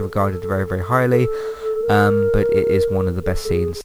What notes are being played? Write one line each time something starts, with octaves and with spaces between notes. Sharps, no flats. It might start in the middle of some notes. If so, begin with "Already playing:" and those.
Already playing: A4
A4
A#4
A4
G#4